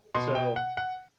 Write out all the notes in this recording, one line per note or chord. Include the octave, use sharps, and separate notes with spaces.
B2 C6
G5
F#5
F#5